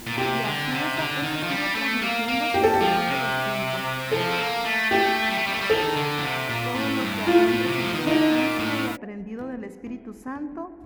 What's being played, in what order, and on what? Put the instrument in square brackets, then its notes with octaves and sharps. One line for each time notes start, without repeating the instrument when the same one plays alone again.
[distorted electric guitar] A#2
[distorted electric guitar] C3 [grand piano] G4
[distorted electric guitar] D3
C3
D3
D#3
F3
G3
A3
A#3
A#3
[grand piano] G4
A4
G4
[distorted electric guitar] F3
C3
[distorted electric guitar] F3 [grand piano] A4
[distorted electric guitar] C4
A#3
A3
[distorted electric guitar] A3 [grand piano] G4
[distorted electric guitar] G3
A3
G3
A3
G3
[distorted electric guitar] D#3 [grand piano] A4
[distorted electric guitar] D3
A#2
C3
A#2
A2
G2
[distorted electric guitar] A2 [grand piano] F4
[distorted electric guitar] A2
C3
F3
D#3
[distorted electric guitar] D3 [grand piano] D#4
[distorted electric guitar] A#2
A2